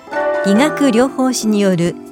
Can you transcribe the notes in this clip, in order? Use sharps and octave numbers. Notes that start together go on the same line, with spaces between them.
D4 F#4 G#4 D5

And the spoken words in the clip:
理学療法士による